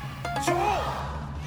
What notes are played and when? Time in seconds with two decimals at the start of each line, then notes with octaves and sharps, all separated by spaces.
0.25 F5
0.36 C#4
0.47 F4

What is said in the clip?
2, 1,